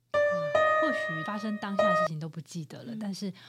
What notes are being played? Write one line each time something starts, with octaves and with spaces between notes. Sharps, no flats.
D5
D#5
D#5